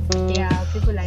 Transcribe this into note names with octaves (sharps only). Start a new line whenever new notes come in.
F#3